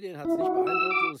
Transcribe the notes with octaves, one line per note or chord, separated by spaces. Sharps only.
E4
F#4
E6
D6